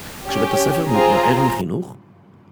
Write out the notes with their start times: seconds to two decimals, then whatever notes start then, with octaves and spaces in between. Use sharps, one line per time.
0.25 C#4 G4
0.88 C4 F4 G#4 A#5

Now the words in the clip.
כשבית הספר מתנער מחינוך,